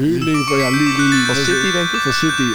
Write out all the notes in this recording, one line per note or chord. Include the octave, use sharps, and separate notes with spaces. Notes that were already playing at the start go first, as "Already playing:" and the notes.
E6 E7
D6 D7
C#6 C#7
B6
G6
D6
F#6
A6
G6
F#6
G6
D6
F#6
G6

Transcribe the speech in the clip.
huurling van, ja, Lee, Lee, Lee. Van Dat City, denk ik? Van City.